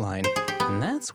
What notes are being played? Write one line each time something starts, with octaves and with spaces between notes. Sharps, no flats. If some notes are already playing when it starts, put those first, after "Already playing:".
C5
G#4
G4
B3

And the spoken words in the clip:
line and that's